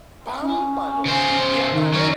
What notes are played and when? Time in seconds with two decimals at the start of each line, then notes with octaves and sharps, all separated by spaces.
0.42 C#4
1.06 C#3 C5
1.71 D#3
1.94 F#3 C#4